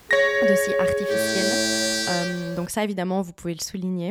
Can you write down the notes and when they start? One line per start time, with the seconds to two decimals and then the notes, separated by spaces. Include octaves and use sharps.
0.11 G#4 C#5 A#6
1.11 A2 G4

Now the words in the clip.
de si artificiel. Euh, donc ça, évidemment, vous pouvez le souligner.